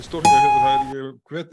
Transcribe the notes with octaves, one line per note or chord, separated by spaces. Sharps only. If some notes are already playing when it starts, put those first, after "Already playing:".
G#5